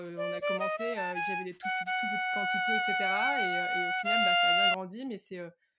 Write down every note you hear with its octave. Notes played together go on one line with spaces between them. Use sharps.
D5
D5
D#5
E5
A5
G#5
F#5
F#5
F5